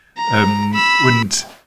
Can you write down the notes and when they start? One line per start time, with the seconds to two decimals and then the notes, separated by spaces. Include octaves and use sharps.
0.17 A#5
0.74 B5 E6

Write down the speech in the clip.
Ähm, und